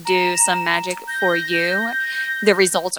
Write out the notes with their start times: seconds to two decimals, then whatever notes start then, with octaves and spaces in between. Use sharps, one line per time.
0.05 A#5 E7
1.07 G6 A#6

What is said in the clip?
do some magic for you, the results